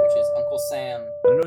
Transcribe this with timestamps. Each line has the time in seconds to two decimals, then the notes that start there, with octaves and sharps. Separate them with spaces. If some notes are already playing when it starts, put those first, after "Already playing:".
Already playing: D5
1.25 B4